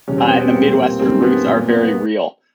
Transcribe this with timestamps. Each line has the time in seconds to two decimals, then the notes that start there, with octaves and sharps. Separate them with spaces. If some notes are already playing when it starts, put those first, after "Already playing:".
0.07 E2 B2 G3 C#4
0.18 C4
0.29 B3
0.40 C4
0.54 A#2 G3 A#3
0.99 F#2 D#3 G3 A#3 C4
1.22 B3
1.46 A#2 F#3 A#3
1.69 B3
1.85 B3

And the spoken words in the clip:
Uh, and the Midwestern roots are very real